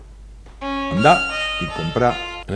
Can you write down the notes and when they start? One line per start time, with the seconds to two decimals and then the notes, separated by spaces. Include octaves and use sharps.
0.61 C#4
0.98 F6
1.31 D#5
1.70 A4
2.09 F4